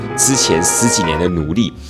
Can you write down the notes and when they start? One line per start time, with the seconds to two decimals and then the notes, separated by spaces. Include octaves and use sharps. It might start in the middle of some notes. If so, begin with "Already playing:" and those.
Already playing: C3 F3 G#3 B3
0.10 G#4
0.33 A#4
0.51 G#4
0.69 A#4
0.86 A#4
1.04 B4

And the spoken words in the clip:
之前十几年的努力，